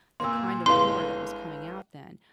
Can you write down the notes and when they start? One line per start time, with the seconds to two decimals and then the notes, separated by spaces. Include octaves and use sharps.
0.20 A#2 A#3 C6 E6
0.66 G1 G#3 E4 B4 F5 C6